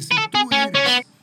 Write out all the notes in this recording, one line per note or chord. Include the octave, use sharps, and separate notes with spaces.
B4
A4
G#4
C#4
C#4
B3